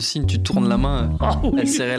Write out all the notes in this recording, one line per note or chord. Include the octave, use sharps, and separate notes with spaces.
F#2
G3
F#1
D#2
D2
F1
C#4